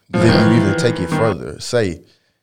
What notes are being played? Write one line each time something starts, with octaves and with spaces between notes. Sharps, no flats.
F3
E3
D#3
E3
D#3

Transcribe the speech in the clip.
Because Yeah. if you even take it further, say,